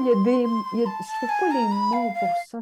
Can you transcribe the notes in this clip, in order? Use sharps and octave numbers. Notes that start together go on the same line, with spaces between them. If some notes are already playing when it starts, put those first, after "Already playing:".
Already playing: C6
C6
C6
A5
A5
G#5
A#5
B5
F5
F5